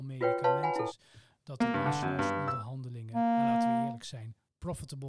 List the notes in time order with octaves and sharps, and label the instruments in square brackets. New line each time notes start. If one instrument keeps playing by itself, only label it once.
[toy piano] F4 F#4 B4 C#5 G5
B4 C#5 F5 A5 C6
F#5 G#5 B5
E4 A4
[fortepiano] A#3
G2
D3
F#2
G2
E6
[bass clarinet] A#3